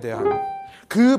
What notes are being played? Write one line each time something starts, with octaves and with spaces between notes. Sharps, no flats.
F4
G4
G#4
G5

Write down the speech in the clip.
대한 그